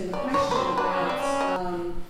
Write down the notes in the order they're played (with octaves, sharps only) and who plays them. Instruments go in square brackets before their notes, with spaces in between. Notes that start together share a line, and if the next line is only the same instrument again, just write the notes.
[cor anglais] C#4 [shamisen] D5
[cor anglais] D4 [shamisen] C#5
[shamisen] B4
[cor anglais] C4 [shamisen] C5
[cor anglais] D4 [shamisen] B4
[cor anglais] C#4
[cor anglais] C4 [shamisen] D5
[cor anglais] C#4
[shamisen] D#5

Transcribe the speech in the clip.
in the question about um,